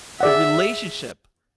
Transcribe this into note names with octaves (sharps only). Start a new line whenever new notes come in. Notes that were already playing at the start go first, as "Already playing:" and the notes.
G#4 D5 E5 F#5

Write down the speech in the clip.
the relationship